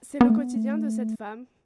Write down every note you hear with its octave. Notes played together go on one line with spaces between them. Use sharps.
B3
A3
B3
A3